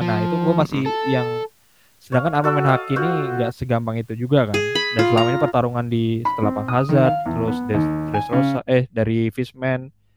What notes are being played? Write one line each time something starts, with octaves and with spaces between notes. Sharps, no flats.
F3
A4
C#5 F5
F#4 A4 F#5 E6
D#5 F5
F4 F#4 C5 F#5
G#4
B5
F4
A#5
B5
C4
D#6
D#3
F5
E2
B3
D#2
G#5
C#3